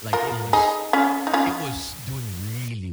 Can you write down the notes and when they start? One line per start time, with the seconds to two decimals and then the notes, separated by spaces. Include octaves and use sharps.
0.13 F4 A#4
0.53 D#4 G#4
0.93 C#4 F4
1.27 D#4
1.34 C#4 F4